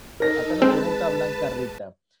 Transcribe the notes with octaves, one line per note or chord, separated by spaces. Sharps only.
D#4 A4 A#4 A#6
G#3 C4 B4 A5